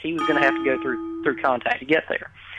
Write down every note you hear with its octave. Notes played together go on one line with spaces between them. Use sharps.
E4 D#6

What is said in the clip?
He was going to have to go through through contact to get there.